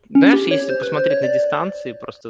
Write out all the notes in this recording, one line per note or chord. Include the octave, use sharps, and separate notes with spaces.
C#4
G4
C#5
C5
B4
C5
C#5
D5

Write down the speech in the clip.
знаешь, если посмотреть на дистанции, просто